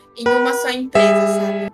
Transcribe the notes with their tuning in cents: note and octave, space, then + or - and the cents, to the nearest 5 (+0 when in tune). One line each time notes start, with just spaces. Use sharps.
B4 -45 F#5 +35 B5 +0
G3 +25 G#4 -10 E5 +0